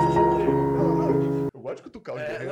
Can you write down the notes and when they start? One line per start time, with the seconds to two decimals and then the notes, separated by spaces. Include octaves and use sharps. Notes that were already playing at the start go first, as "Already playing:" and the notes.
Already playing: C#2 C#3 E3 A#5
0.16 C#2 A#5
0.47 C#3
0.78 E3
1.09 C#3